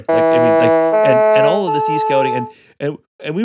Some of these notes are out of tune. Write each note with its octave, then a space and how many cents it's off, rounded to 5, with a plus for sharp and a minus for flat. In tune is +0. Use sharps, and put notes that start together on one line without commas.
E3 -20
A3 -35
A4 -20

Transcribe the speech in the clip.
it. Like, I mean, like, and and all of this e scouting and and and we